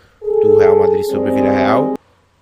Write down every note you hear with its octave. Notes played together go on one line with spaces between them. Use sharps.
G#4 A4
D#3 G3 G#3 C4